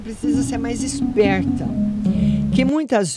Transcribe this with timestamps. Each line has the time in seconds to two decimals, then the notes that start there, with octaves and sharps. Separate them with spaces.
0.24 D4
0.34 E2 B2 C#4
0.79 C#4
1.02 B3
1.24 F#2 C#3 C#4
1.48 B3
1.65 A3
1.70 G#3
2.06 F#3
2.15 D2 D3 G#3
2.52 F#3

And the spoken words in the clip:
precisa ser mais esperta. Que muitas